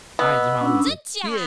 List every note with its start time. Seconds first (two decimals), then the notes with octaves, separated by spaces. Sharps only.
0.19 B3 D#5 E6
0.61 C#4 D4 E6